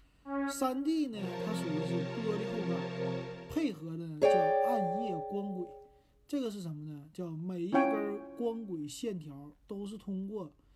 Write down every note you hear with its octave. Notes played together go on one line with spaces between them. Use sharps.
C#4
C3 F3 A#4 C#5 A5
G#4 C#5 D5 G5
C#4 E4 F4 C#5 G5 G#5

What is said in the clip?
三 D 呢，它属于是玻璃后盖，配合的叫暗夜光轨。这个是什么呢？叫每一根光轨线条都是通过